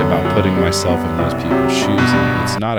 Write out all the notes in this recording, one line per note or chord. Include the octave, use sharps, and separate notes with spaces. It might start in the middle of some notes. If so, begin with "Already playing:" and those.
Already playing: F#2 D3 B3
F#2
G3
B3
C2
C3 F#3
G2
B2
G2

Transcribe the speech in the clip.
about putting myself in those people's shoes, and it's not